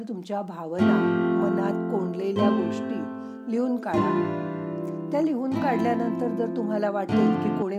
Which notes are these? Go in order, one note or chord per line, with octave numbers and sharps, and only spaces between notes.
F3 A3 C4 G4
A3 C4 G4 C5
E3 G3 D4 F4
F3 C4 E4
D3 F3 A3 C4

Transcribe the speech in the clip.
तुमच्या भावना मनात कोंडलेल्या गोष्टी लिहून काढा. त्या लिहून काढल्यानंतर जर तुम्हाला वाटेल की कोणी